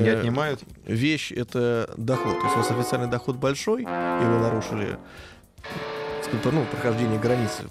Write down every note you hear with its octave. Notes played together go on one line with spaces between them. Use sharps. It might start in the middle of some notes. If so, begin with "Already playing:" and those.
B3 F4 A4
C6
C#4 F4 G#4 F#5
D#4 F#4 B4
F2
F#1
A4 A#4 C#5 D5 E5
D3 D4 G#4
E4 F#4 A4 C#5 D#5 F#5